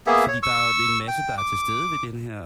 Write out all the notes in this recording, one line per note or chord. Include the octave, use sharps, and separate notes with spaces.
A#3 B3 G#4 E5
C#5
C#6 E6
G5
D6